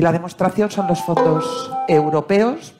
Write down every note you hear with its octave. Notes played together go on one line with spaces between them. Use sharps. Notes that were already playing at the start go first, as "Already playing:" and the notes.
G5
A5
C4 A#4 B4
E6
G5
G5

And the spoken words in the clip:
la demostración son los fondos europeos